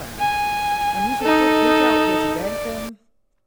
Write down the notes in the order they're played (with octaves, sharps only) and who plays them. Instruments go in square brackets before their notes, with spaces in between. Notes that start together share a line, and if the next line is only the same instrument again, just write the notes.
[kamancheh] G#5
D#4 A4
D5